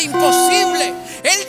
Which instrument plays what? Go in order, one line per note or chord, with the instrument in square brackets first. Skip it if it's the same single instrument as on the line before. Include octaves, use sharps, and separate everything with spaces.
[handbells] F4 [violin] F#5